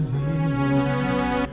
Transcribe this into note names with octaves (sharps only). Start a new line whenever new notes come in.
C#4
B3